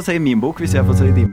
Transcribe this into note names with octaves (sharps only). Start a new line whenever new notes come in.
A1 F#2